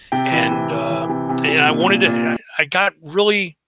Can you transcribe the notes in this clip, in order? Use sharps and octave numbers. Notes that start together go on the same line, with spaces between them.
C3 G5
E3
C3
E3
E3
C3
C3
C3
A#2
A#2
A#2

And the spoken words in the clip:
and uh, and I wanted to. I, I, got really.